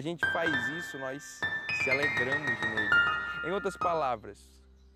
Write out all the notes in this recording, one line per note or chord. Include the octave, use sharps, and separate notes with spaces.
G6
G6
A6
A6
D#7
D7
C7
A#6
A#6
A#6
A#6
A#6
A6
F6
D#6
D#6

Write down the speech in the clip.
gente faz isso, nós se alegramos nele. Em outras palavras,